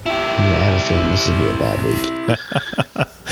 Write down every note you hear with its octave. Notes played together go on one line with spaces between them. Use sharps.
E4 G4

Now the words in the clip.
have a feeling this will be a bad week.